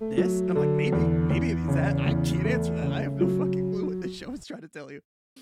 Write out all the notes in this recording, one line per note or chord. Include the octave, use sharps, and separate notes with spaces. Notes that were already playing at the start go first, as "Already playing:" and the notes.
Already playing: A3
F#3
D3
E2
E2
C#3
E2
A3
C#3
F#3